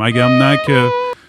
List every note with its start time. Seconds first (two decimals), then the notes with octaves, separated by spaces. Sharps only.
0.15 D#5
0.70 B4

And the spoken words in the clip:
اگه هم نه که